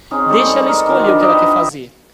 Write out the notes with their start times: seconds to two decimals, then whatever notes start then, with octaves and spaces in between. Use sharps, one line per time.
0.11 C4 C#4 D#4 G#4
0.29 G3 A4 C5 C#6
0.68 A#4 D#5
0.88 D#3 F3 F4 F#4
1.05 D4 A#5 B5
1.20 B4 D#5 E5 G5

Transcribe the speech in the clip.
Deixa ela escolher o que ela quer fazer.